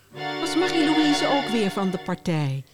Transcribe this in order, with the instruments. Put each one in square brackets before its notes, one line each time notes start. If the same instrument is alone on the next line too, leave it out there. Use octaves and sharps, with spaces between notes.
[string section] D3 F#4 A#4 F5 F#5 A6